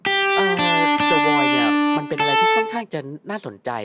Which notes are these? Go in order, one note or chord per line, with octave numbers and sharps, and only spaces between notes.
G4
D4
D4
A4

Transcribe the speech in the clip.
เอ่อ The Void เนี่ย มันเป็นอะไรที่ค่อนข้างจะน่าสนใจ